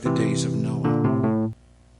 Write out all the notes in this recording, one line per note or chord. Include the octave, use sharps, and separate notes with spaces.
C3 E3
A#2 D3
A2 C3
A2